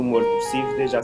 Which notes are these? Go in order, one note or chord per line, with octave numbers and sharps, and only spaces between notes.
A#4
G#4
G#4
G4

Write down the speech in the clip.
humor depressivo desde há